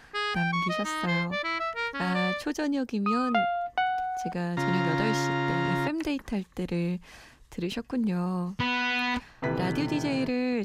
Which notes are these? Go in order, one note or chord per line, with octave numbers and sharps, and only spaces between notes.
G#4
G5
C#6
D#5
D#4
C5
D5
E4
E5
A#4
C#4
D5
D#6
F5
F#5
C#3 F4 A#5
B3
D#1 C3 E3 B4 B6